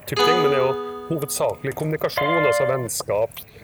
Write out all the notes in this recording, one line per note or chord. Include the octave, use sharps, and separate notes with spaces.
B3 G#4
D5 F5 C6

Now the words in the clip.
type ting, men det er jo hovedsakelig kommunikasjon, altså vennskap,